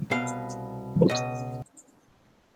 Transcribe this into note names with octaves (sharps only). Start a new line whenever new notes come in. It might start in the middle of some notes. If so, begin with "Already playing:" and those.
C2 B2 F5
C#2 B2 D#5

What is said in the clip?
Вот.